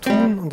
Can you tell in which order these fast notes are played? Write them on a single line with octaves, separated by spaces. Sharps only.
C4 G3 F3